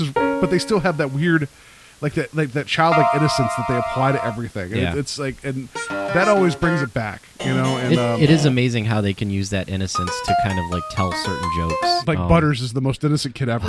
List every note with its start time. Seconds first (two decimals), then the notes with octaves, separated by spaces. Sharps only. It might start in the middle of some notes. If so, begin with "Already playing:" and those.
0.16 C#4 A#4
2.91 E5 F5 A#5 C6 D6 D#6
5.75 A#4
5.90 G2
6.08 G3
6.22 F4
6.36 C#3
6.62 F3
7.40 F#2 F3 G3 C5
7.64 A#3 A#4 E5 F#5 A5
7.81 F#2 C4
7.94 F4 B4
8.26 A2 D3 D#3 F3
9.95 D#6
10.07 B4
10.28 F5
10.50 A#5
10.72 D#5
10.97 C#6
11.11 D#4
11.24 B4
11.43 C6
11.70 C5
11.82 F4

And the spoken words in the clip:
is, but they still have that weird, like that, like that childlike innocence that they apply to everything. And Yeah. it, it's like, and that always brings it back, you know. And It, um, it is amazing how they can use that innocence to kind of like tell certain jokes. like Um, Butters is the most innocent kid ever.